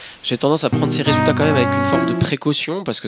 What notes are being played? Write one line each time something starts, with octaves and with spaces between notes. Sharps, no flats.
B2 D#3 G3
G2 B2 D#4
C#4
F3 E4